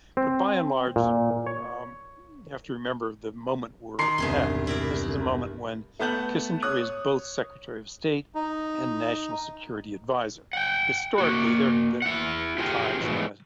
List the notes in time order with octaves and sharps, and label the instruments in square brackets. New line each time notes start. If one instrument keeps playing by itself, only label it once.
[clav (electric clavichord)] C4
A#2
C#5
[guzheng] D#3 D#4 [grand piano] A#5 C6 C7
[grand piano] E1 C2 [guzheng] G2 G#4 C6
[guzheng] E4 A#4 D5
[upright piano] A3 B3 A5 G6 F#7
C#5 D#6 F#6
[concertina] D#4
[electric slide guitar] F#5 G5
A#3 F#4
E4 F#5
F4 G4 G#4 A#4
G#2 B2 E3 G#3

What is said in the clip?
But by and large, um, have to remember the moment we're at. This is a moment when Kissinger is both Secretary of State and National Security Advisor. Historically, there had been times when a